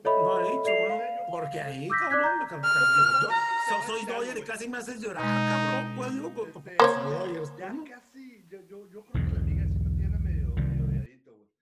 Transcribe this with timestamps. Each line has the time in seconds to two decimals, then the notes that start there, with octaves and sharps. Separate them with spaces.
0.05 A4 C#5 D#5 E5 B5
0.64 A4 D5 E5 C7 F7
0.89 F5
1.90 D6 E6 G6 A#6 B6
2.10 D5 D6 F#6 G#6 B6
2.24 A#5 G6
2.64 F6
3.31 A#5
5.19 B2 G#3 D#4
6.80 A#3 C5 C#5
9.14 B1 E2 G#2 D3
10.57 C2 D#3 G3